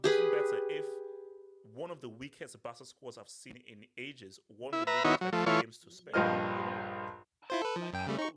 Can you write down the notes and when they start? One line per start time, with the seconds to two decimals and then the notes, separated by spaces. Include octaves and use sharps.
0.04 G4 G#4 B4
4.73 E4
4.87 B4 E5 A#5
5.04 D#3 B3 D#4 E4 F#4 C#5
5.21 F#3
5.33 F3 A3
5.46 E3 A3 F4 C#5
6.14 A#1 G2 F3 C5 D#5 F6
7.50 E4 F4 C5
7.62 A4 B4
7.76 F3
7.93 F#2 G5
8.07 C#3 G3 A3
8.18 D#4 C#6